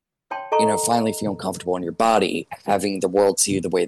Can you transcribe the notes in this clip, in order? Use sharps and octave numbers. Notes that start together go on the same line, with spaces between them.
C#5 G5 A5 C6
A4 D#5 A5 A#5 C#6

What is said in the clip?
you know, finally feeling comfortable in your body, having the world see you the way